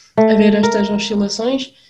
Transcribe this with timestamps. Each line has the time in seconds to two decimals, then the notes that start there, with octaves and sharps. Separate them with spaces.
0.17 A3
0.63 A#4